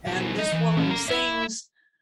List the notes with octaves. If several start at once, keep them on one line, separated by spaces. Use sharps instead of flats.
B2 G3
D#4 D#5
E3
C#4 A4
A#3 A#5
E4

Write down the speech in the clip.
and this woman sings,